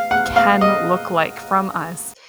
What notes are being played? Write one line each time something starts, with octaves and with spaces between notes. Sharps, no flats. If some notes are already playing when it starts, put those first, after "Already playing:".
Already playing: F5
F#5
F5
D#5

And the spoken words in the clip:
can look like from us